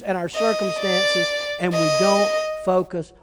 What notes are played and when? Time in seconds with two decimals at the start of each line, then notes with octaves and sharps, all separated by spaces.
0.35 D#5
0.81 D5
1.73 D#5